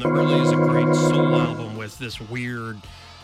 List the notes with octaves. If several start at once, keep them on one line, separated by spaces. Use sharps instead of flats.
D#3 B3 F4 C5 C#5